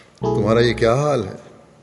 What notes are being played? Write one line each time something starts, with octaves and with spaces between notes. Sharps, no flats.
B1 B2 A3 E4 G#4